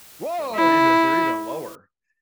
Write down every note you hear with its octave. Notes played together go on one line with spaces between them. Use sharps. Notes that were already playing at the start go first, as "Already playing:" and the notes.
E4